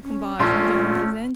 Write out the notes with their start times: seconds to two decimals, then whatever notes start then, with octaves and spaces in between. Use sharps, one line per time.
0.03 C#4
0.39 A#1 A3 C#4 F4 C6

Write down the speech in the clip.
cumva ajungem în prezent